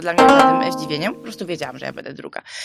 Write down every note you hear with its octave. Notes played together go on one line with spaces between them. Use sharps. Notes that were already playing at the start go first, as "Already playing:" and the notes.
D#3 A#3 C4
C#4
C4